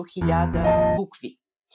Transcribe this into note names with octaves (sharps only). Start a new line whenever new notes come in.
E2
G#1 D#2 F3
D#5 A5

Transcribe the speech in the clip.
1000 букви.